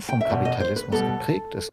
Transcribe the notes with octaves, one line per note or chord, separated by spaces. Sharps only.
G5
E5
E2 B2
D#5
C5
B4
B2 G3 B3 A4